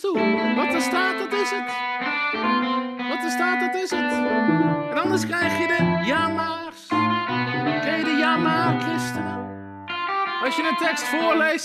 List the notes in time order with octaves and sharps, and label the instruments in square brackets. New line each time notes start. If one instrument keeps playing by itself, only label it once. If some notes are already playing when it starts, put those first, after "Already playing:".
[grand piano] A3
[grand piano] G3 [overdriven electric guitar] E4
[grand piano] A3 [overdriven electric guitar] E4
[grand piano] B3
[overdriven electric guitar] D4
[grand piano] C4
[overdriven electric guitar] B3
A3
B3
B3
C4
D4
[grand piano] A3 [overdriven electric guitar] G4
[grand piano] B3 [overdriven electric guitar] F4
[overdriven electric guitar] C4
B3
[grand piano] B3 [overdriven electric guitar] D4
[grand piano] B3
B3
A3
E3
E3
D3
A2
[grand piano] G2 [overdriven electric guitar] E4
[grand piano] F2
G2
[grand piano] A2 [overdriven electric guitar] F4
[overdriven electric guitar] F4
[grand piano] B2 [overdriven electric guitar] B3
[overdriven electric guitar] B3
[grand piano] C3
[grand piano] D3 [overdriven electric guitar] A3
[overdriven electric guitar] B3
[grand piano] F3
E3
B2
C3
B2
G2
[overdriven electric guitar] F4
G4
F4
E4
F4
D4
B3
A3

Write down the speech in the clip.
toe. Wat er staat, dat is het. Wat er staat, dat is het. En anders krijg je de ja-maars. Ken je de ja-maar-christenen? Als je een tekst voorleest,